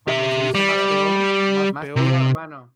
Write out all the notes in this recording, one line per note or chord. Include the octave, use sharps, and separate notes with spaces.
G4 E5
G3
C3